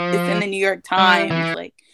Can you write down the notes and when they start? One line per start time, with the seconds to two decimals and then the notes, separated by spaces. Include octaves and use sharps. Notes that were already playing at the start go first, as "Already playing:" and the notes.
Already playing: F3
0.98 G3
1.31 E3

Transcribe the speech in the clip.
it's in the New York Times, like